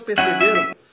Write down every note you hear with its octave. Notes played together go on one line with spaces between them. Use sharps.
F#3 C#4 E4 F#5
E5
E5